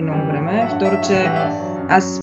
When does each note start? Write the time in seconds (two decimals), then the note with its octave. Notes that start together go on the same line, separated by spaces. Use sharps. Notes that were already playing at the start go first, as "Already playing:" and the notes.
Already playing: F#2
0.11 E3 G3
0.30 A2
0.47 F#3
0.61 E5
0.66 G2 F#5
0.84 F#3 E5
1.02 A2 E5
1.13 F#5
1.22 E3 G3 E5
1.36 E5
1.39 G2 D5
1.58 F#3
1.76 F#2
1.95 F#3